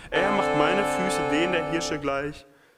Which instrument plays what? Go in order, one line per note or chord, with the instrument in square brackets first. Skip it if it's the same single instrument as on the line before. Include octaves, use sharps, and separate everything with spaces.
[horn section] D3 C4 A4 D5 G#5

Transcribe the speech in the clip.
Er macht meine Füße denen der Hirsche gleich